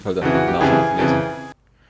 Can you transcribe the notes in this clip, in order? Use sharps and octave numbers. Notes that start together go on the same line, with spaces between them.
F2 C#3 E3 F#4
F#4
G4
F2 C#3 E3 G#4
F2 C#3 E3